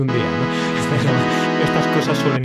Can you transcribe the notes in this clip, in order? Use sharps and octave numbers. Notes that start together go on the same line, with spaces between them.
E3 G#3 B3
E3 G#3 B3 D#4 F#4
C3 E3 A3 C#4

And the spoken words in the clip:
un día, ¿no? Pero estas cosas suelen